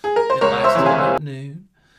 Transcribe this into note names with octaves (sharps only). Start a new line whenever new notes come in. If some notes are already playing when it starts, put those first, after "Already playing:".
G#4
A#4
C5
C#2 A#4 C#5
C5 E5
C3 E3
F5 G#5